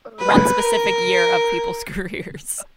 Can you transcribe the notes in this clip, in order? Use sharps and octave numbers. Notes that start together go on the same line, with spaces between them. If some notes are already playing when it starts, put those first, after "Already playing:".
B4
A#4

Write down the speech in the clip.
one specific year of people's careers.